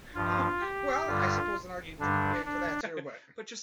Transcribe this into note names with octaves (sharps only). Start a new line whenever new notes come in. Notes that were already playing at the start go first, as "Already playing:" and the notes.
G2 F3 F4
G4
G2 D3 G3 F4
G2 D3 G3 D4
D4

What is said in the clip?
Um, Well, I suppose an argument could be made for that too, but but just